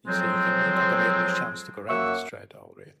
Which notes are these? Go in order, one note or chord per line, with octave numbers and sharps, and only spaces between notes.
F2 F3 F#3 G#3 C4
F#2 A#3 E5 F#5 C#6 E6